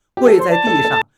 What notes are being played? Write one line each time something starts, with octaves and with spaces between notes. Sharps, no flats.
G4
A4
C5 C6
D5 A5
A4
A4